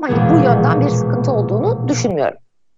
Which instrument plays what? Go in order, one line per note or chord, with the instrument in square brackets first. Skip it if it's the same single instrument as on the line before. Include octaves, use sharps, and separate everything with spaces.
[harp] A#1 E2 B2 G#3 B3 G#4